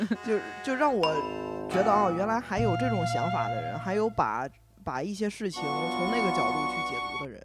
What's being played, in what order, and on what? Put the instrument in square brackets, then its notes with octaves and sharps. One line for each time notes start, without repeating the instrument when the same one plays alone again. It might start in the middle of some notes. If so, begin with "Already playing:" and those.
[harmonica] G#3 F#4
[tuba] G#1 [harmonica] A4 C5 [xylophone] B5
[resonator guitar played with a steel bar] G2 A#2 [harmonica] F#4 F#5
[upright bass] A#2 A#3 [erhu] F5
[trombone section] F#3 B3 F4 [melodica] D4 F#4 [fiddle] C#6